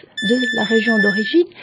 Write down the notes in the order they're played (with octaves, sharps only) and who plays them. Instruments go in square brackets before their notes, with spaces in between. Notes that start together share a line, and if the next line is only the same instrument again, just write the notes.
[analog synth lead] A6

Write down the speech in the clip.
de la région d'origine